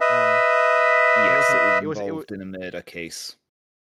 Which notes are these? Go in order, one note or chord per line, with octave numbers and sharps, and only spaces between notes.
B4 D#5 E5